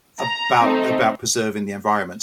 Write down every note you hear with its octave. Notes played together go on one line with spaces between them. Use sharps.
A#5
A3 C4 D#4